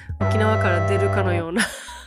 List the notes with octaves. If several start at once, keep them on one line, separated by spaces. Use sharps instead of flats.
G2 E5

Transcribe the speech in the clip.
沖縄から出るかのような